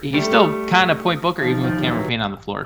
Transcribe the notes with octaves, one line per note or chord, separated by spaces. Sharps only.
G3 A3
D#3 F3
D#3 F3
G3
E3 F#3